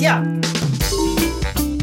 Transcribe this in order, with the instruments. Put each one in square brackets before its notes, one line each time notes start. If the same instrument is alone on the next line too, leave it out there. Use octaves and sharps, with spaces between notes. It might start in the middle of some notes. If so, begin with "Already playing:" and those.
Already playing: [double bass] E3
[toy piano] D4
G4
E4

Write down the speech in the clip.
Jā!